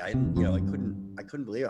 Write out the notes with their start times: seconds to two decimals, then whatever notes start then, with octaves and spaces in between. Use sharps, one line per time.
0.14 C3
0.25 E2
0.36 F2
0.48 F#2
0.59 G2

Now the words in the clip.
I didn't, you know, I couldn't, I couldn't believe it.